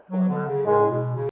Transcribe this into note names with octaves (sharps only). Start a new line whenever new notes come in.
F#3
D3
C#3
A2 G#3
B2
C#3